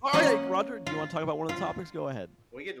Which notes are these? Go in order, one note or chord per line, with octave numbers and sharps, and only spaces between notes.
A#3 C#4 D#5 F#5
F4
F4